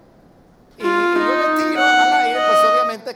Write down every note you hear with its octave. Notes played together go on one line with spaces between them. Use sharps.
F4
D#4
F#5
D#5